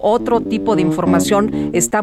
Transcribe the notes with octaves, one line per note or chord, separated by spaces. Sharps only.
A2
G#1
G2
D#3
F#2
C#2
D2
A#2